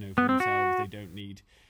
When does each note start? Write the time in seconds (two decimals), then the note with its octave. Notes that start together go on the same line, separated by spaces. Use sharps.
0.18 B3
0.29 C4
0.40 F#4